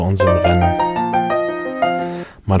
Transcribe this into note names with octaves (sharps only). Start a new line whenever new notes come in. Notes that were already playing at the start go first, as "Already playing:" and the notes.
C5
D#4 D5
F3 F5
D#4 G5
F3 A#5
A#2 A5
F3 G5
F3 D#5
D#4
C4
F3 F5
F3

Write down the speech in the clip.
uns im Rennen. Mein